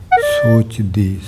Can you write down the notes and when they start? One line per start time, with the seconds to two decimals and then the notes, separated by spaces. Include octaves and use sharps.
0.12 F#5
0.17 A#4
0.23 D5